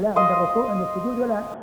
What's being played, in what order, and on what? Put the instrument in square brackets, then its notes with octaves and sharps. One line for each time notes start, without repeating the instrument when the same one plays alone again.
[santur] D#5 F5 C6